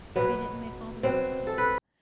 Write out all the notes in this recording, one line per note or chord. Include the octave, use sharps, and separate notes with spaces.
B2 F#3 B3
B2 F#3 C4
A4
B4